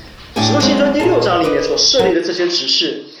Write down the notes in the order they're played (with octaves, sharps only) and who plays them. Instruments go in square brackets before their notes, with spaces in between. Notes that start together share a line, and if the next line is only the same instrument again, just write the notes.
[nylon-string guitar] A2 D4 E4 G4 G#5
F#3 G#3 C4 C5
A#2 A#3 G#4 A5
A#4 B4 D5 D#5
D#2 F#3